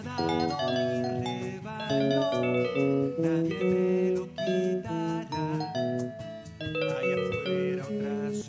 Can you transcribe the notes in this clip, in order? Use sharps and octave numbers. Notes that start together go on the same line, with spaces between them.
E2 F#5
G#5
F#5
F#5
B2 E5
D#5
E5
F#5
G#5
D#5
C#3 E5
C#5
E5
E5
B2 C#5
B4
B4
A#4
C#3 B4
E3
A#4
F#3 B4
E5
F#3 D#5
E3
D#3 A#5
F#5
B2 E5
D#3 D#5
B4
C#5
F#3 B4
A#4
B4
F#3 C#5
G#3